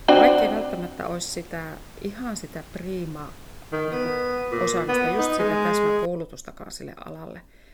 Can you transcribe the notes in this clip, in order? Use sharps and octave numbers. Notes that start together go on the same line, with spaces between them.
C4 D4 F#4
D#3
B3
A#2
B3
D#4
G#3